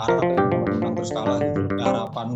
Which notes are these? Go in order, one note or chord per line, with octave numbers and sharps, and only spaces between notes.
F3 A#4
F3
G2 G4
F3
G2
F3
F3
D3
G2 D4
D3
G2
G2
G3 C4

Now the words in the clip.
Arab yang sempat menang terus kalah gitu. Ya, harapan